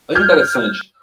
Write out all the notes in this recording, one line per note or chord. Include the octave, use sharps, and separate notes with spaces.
F6 G6 G#6